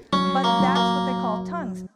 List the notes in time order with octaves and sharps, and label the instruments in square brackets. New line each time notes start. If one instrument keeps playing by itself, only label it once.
[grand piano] F#3 [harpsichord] C#4
[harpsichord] A#3
[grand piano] F#3
[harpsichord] A#3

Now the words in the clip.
but that's what they call tongues.